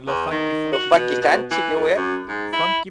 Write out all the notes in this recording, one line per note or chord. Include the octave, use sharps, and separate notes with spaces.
E2
D#3
F#4
B2
B2
E3
F2
F#2
G#2
E4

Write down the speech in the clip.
los funky funky. los funky Pao. chanchi, qué weá. Funky